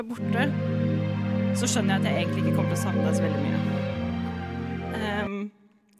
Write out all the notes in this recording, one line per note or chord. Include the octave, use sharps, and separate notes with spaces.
G#2 D#3 G3 A#3 C5
C#5
G5
G5
F2 C3 F3 A#3
D#5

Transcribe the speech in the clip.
er borte, så skjønner jeg at jeg egentlig ikke kommer til å savne deg så veldig mye. Ehm,